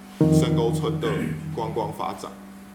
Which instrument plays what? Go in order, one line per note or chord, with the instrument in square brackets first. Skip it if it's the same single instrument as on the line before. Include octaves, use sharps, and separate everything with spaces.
[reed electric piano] F2 D#3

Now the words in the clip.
深沟村的观光发展。